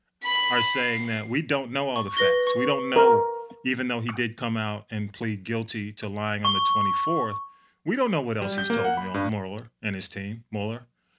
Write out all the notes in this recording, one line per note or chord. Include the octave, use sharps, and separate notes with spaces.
B5
C7
C#6
B4 A#6 G7
C#6
A#4
C#6
G3
G6
A#3
F#5
B5
G2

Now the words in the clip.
are saying that we don't know all the facts. We don't know, even though he did come out and plead guilty to lying on the 24th, we don't know what else he's told Mueller and his team, Mueller.